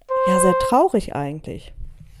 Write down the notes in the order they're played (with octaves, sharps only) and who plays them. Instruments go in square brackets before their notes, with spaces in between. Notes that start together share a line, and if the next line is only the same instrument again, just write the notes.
[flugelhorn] C5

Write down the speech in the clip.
ja sehr traurig eigentlich.